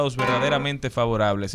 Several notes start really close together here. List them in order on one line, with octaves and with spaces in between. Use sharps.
G#3 G3 B4 C4 A#3